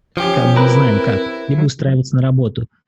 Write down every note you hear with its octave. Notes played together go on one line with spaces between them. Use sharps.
F3 C#4 G4
C4 E4 A#4 B4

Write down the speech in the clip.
мы не знаем как, либо устраиваться на работу.